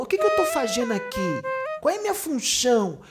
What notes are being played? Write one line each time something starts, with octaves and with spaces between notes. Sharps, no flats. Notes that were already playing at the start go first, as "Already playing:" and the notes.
D#5
E5
C5
B4
C5
C5
D#5